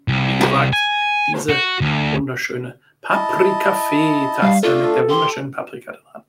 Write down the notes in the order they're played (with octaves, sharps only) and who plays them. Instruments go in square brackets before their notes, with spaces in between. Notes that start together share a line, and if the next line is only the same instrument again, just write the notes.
[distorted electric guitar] C2
G#5
F#4
D2
[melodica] E4 D#5 A5
[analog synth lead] G3 [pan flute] F5
[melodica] A3 D4 F5 [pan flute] F4 [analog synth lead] A4
[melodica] G4 [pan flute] C6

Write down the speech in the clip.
wie gesagt, diese wunderschöne Paprika-Fee-Tasse mit der wunderschönen Paprika dran.